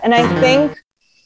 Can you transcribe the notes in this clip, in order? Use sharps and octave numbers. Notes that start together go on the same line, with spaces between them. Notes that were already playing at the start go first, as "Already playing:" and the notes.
E3
F#2
F3
D#3